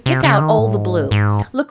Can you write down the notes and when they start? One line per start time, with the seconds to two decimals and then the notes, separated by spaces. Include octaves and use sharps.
0.06 C3
0.24 C#3
0.41 D#3
0.59 A2
0.76 G#2
1.11 G#2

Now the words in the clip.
pick out all the blue. Look